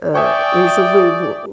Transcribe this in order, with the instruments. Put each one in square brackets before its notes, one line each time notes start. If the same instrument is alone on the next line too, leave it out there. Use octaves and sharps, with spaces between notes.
[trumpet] D5 [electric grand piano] E5 G#5 C#6 [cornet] G5 [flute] D#6